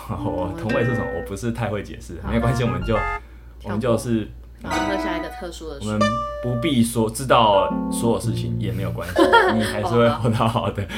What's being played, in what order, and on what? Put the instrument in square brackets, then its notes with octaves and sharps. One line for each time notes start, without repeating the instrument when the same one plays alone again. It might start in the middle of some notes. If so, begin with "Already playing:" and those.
[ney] D4
[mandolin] C4 [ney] B4
[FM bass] C2
[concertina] A#3 F4
[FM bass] B2 [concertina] G#4
[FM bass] G1 [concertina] F6
[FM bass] F1 [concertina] G#4 F5 A5
[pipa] B3 C4 A#4 [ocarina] D#4 [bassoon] E4 [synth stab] F#5 D#6 B6
[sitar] D5
[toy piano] B4 A5 C#6
[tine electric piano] F#3 A3 C4
A#2 F3
[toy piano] F#4 C#5 D#5 [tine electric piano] C5 F5